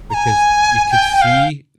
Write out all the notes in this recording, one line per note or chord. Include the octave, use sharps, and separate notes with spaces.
A#5
G#5
G5
G5
F5